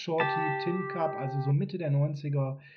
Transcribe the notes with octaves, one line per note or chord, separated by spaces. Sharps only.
G4 A5